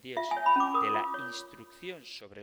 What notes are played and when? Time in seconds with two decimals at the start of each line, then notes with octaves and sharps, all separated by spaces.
0.17 F4 E5
0.31 G#5
0.37 C#5
0.46 B5
0.56 C#4 D6
0.74 A#4 D#6
0.94 F4
1.14 C#5